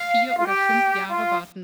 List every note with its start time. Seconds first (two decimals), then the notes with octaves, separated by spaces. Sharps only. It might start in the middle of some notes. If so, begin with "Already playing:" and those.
Already playing: F5
0.37 F4
0.46 G4
1.08 F4